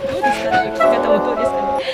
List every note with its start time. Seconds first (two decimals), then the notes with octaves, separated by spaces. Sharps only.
0.23 A3 E4 G#5
0.51 F#5
0.79 G#3 B3 D4 F#4 E5
1.08 D5
1.36 G#3 C#4 F#4 E5